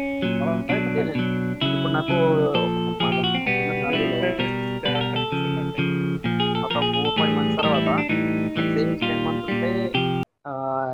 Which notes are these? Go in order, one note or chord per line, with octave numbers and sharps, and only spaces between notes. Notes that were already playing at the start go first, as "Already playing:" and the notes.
Already playing: C#4
A#2 F#3
B2 F#3 D4
B2 F#3
C#3 F#3 E4
C#3 F#3
A#2 F3 A4
A#2 F3 G#4
G4
F#4
C4
B2 G3 B3
B2 G3 E4
B2 G3 A#4
B2 G3 B4
A4
A#4
A4
C#3 F3
C#3 F3
A#2 F3
G#4
A4
A#2 F3 A#4
G#4
G#4
A4
A2 E3 G3 G#4
A4
A2 E3 G3 A#4
E4
D#4
D4
A2 E3 G3 D#4
A2 E3 G3
A#2 G3 F4
A#2 G3
C3 F3 G4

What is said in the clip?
అలా అయితే ఇప్పుడు నాకు ఒక ఒక మాట అంటున్నా. ఉన్న శాలరీలో చేస్తున్నట్టే. ఒక ఫోర్ ఫైవ్ మంత్స్ తర్వాత నాకు సేవింగ్స్ టెన్ మంత్స్ ఉంటే ఆ,